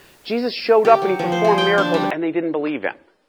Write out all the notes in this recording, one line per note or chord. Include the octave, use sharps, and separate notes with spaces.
G4
F#3
F3
C5
G#4
G5
D4
G3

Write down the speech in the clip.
Jesus showed up and he performed miracles and they didn't believe him,